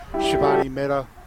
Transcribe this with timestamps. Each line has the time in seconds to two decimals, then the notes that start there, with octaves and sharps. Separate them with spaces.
0.14 G3 E4 G4
0.43 F#4 A4